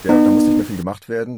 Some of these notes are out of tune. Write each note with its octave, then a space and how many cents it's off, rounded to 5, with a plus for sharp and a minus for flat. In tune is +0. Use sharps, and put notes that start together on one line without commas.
B3 +0 D#4 -40